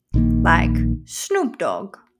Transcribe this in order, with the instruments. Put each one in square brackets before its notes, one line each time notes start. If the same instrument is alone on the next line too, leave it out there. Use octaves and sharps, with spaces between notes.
[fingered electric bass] A#1 D#3 A#3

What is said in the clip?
like Snoop Dogg.